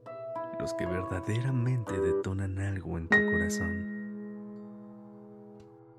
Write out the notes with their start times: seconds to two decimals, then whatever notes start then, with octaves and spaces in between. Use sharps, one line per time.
0.06 E5
0.35 E4
0.86 C#5
1.87 G2
3.10 G#3 A#6